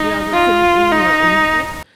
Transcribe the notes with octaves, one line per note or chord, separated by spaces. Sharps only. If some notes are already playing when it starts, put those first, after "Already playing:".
Already playing: D#4
F4
D#4